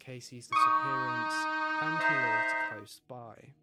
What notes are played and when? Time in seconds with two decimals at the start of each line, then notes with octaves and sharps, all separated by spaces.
0.52 D#4 C#6 D#6
1.99 C5 E5 A#5